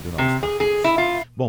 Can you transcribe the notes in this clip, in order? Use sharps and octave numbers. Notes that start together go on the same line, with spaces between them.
C3
G#4
G#4
E4
F4